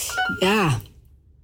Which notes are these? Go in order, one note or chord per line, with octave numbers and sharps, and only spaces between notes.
F6
F#5
F6